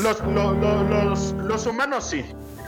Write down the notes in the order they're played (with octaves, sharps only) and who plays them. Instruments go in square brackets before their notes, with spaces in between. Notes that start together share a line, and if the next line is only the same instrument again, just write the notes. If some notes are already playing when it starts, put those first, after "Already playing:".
[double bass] D#2 G3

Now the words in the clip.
Los, lo- lo- los, los humanos sí.